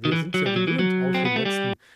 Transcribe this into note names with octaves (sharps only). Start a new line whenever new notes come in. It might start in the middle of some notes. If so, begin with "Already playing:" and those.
D#3
E3
F#3
G3
F#3
E3
F#3
C4
B3
A3
G3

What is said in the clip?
Wir sind es ja gewöhnt aus den letzten